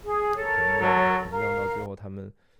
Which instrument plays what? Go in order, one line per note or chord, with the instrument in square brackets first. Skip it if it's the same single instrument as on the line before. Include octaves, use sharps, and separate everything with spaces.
[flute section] G#4
A4 A#4 C#5
[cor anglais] F#3
[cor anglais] A#4 [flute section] F5